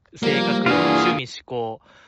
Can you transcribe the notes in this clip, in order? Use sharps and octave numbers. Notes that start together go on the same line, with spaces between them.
F3 G3 A#3
E3 A#3 D4 F4 F#4 G#4